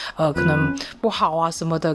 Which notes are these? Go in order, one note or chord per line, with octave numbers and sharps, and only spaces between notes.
F2 F4 B4
C#4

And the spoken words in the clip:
呃可能不好啊什么的？